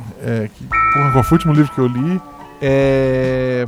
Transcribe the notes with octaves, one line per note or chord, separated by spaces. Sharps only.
E6 A#6 C#7 D7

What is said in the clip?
é, que, porra, qual foi o último livro que eu li? É.